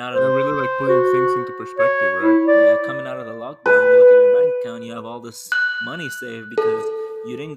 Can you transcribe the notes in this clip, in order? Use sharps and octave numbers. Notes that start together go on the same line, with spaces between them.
C5
F#4
C#5
E4
D5
B4
F#6
A4